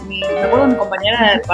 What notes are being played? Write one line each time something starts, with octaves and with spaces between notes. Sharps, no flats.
D5
G#4
F#5
A#4
D#5